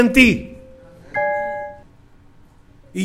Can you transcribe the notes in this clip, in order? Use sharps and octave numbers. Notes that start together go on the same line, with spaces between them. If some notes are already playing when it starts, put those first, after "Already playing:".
C5
D5 G#5 G#6 C7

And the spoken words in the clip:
en ti. Y